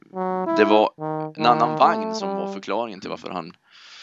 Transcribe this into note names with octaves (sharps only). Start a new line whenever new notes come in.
F#3
E4
D#3
D#3
A3
G3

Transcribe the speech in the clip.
det var en annan vagn som var förklaringen till varför han